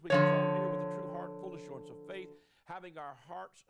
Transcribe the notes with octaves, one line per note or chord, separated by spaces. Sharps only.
D3 F3 C#5